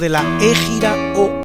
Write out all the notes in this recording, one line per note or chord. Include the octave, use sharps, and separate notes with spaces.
E2
C#4 D5